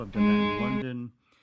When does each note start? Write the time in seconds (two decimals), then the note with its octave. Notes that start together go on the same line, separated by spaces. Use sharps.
0.16 G#3